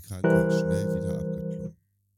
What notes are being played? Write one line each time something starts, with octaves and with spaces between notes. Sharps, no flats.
C2 E3 G3 A#4 C5 F#6